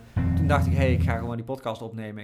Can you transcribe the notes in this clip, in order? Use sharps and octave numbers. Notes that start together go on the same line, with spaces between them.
D#1 F2 C4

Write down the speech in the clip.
toen dacht ik, hé, hey, ik ga gewoon die podcast opnemen.